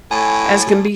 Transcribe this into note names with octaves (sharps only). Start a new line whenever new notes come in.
A2 G#5